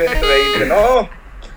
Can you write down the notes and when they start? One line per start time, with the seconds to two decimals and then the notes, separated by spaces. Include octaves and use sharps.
0.07 B3
0.15 D#4
0.23 G#4